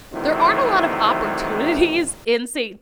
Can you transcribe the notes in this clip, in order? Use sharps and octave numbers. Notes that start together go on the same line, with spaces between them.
A2 C3 D#3 E3 F#3 G3